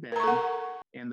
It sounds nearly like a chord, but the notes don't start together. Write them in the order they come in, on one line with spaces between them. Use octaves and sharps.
A#4 A#5 C#6 A4 F#5